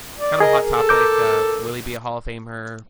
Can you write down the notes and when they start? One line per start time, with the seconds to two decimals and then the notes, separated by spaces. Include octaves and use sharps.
0.19 D5
0.40 G#4 A#4 D#5
0.68 A4
0.89 A#4 D6 G6